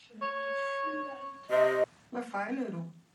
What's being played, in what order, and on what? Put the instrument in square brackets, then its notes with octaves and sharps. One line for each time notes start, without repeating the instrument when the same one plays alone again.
[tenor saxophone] C#5
[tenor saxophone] C3 [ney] D#5